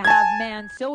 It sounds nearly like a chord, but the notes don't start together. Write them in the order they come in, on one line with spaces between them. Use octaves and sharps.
G#6 A5 G#5